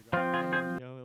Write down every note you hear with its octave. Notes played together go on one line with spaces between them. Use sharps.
F3 C4 F4
F4 G#4
G#4 C5